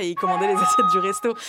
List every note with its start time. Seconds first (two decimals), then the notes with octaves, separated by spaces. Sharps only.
0.17 C#6
0.26 F#5
0.36 G#5
0.45 F#5
0.54 D#6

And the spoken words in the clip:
et ils commandaient les assiettes du resto.